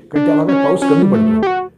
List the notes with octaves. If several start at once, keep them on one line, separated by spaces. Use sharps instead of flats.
D4
C#4
C#4
G3
A3
G4
F#4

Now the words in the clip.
कारण त्या भागात पाऊस कमी पडतो.